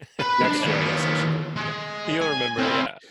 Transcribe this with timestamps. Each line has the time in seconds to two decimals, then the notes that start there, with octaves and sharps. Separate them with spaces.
0.19 B4 B5
0.44 D4
0.65 D#2 B3
1.57 G#3
2.21 G#5
2.58 C4 E4